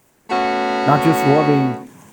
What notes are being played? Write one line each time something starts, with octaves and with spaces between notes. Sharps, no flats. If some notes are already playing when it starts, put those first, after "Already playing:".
A3 B3 C#4 F#4